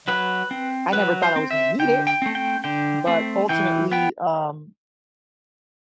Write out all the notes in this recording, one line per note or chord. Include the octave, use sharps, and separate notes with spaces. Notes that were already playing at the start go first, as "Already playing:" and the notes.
F#3 B4
C4
F#3 B4
C5
C4
E5
D3 G5
G5
A3 C4
G5
D3 G5
A3 C4
E3 G5
B3 G5